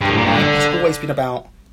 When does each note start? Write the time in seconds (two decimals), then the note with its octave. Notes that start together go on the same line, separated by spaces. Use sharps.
0.01 G2
0.09 A2
0.17 A#2
0.25 G2
0.33 D3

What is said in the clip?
right, has always been about